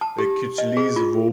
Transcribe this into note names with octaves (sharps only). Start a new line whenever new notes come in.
A5
G4
D#5
G#4
F4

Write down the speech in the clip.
euh, qu'utilisent vos